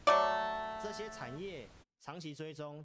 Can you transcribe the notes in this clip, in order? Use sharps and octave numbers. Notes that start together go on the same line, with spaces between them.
F#3 A3 D5